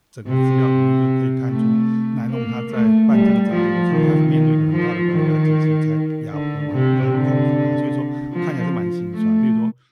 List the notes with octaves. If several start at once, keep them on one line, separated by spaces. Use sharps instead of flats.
C3
A3
A#3
A3
G3
F3
D#3
D#3
F3
D#3
D3
C3
D3
F3
A3